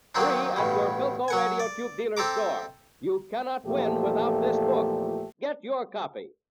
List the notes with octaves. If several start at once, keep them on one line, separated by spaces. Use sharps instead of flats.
D#3 F#3 A#3 C4 D4
A1 G2 B2
F#3 F#5 G#5
D5
C4 A4 A#5 D6
E2 A#2 F3 A3 G4 A4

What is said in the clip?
Free at your Philco Radio Tube dealer store. You cannot win without this book. Get your copy.